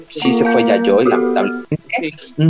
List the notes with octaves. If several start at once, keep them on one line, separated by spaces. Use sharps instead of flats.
A#3 F4 F#5
F5 G6
B3 F#4 G4 A4
F6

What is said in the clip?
Sí, se fue Yayoy, lamentablemente.